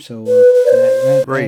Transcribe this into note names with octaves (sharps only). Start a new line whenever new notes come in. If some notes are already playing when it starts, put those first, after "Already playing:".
B4
B4
D5
C5